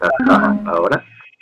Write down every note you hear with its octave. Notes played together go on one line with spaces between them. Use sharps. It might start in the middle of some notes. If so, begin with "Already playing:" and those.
C4
C#4
G#3